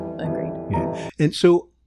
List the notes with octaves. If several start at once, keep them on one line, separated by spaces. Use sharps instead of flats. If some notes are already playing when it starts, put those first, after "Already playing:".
Already playing: F2 E3 G3
F2 E3 G3
F2 E3 G3 A#5